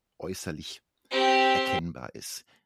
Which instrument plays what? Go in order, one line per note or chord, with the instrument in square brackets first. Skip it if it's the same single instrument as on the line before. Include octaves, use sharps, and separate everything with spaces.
[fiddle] C4 G4